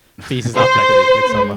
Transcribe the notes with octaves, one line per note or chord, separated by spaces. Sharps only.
C5